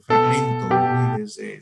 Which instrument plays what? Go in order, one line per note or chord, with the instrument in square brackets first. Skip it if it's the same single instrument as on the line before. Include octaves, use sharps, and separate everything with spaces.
[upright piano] B2 A4
B2 G4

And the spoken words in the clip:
fragmento ¿no? y desde